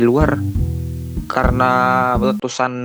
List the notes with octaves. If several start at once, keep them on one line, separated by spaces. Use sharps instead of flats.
G2 B2
E2 B2
D#4
A2 F#3
G#3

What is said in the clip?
luar karena letusan